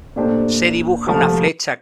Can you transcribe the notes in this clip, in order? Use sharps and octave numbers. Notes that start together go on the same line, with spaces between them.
A#2 A3 D4 G4 C5
C2 C3 F3 A3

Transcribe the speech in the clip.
se dibuja una flecha